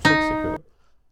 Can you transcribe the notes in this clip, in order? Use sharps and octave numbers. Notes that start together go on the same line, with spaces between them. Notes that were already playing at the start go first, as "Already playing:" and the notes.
D#4